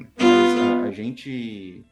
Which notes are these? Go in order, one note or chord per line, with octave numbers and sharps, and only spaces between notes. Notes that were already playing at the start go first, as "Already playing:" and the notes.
B3 F4